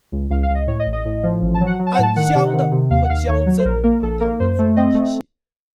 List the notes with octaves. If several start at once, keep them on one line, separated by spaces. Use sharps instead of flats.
C#2
C#2 F5
F5
C#2
D#5
A2 C#5
D#5
A1
D#5
A2
F3
A1
A5
F#3
F#5
F#3
A5
F#5
A2 A5
D#3 F#5
C3
D#3
C3
D#2 F5
F#5
D#2 F5
D#2 C#5
F#3
C5
A#1 A#4
A#3 A#4
A#1 A4
A#3 A#4
F#2 C5
A3
C4 D#5
A3